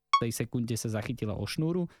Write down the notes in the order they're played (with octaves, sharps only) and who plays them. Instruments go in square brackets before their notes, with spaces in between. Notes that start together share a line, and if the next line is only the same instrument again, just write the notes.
[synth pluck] C#6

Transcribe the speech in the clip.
tej sekunde sa zachytila o šnúru